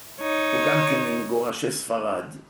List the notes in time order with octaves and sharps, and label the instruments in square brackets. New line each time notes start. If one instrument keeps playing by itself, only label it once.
[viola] D#4 C#5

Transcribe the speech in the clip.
הוא גם כן ממגורשי ספרד,